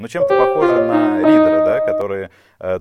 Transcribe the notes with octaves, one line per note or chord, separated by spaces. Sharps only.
C#5
G4 C5
F4
D#5
C#5
D#4
D#4 D#5
D#5